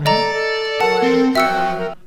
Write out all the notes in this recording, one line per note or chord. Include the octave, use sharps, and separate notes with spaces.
A4 D5 D#5 A#5
A4
A#4 F#5 A5
C4
F3 F#4 E5 G5 E6 C#7
A#4